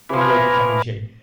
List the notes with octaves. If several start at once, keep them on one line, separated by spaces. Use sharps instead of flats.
E3 F3 E4 A#4